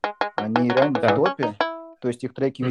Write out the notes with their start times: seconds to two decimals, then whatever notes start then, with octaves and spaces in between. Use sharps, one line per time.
0.04 G#3
0.21 G#3
0.38 F#3
0.56 E3
0.70 F#3
0.77 G#3
0.82 F#3
0.95 E3
1.08 E3
1.26 C#4
1.43 D#4
1.61 E4